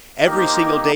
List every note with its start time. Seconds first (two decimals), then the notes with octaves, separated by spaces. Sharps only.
0.25 A#3 D#4 G4 A#4
0.38 C5
0.49 A#4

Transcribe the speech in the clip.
every single day.